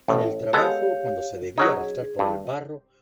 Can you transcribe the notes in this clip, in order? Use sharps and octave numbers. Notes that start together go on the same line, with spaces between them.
A1 A2
G#3 B3 G4 A4 C#5 F5
F#3 C#4 D#4 G#4
G2